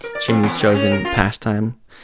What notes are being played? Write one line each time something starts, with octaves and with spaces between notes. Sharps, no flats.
A#4
D5
F2
E2
D#3
C#4
A#4
F4